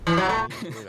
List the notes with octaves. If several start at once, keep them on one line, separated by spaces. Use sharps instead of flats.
E3
F#3
A3